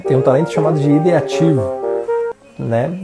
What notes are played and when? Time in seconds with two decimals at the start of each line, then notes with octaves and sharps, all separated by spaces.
0.04 A#2 G4
0.21 G#2 G#4
0.30 A#2
0.39 A#4
0.55 G#2 G#4
0.67 F4
0.73 G4
0.81 A#2
0.90 G4
1.06 C#3
1.31 C#3
1.57 C3
1.82 A#2
2.08 A#4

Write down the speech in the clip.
Tem um talento chamado de ideativo, né?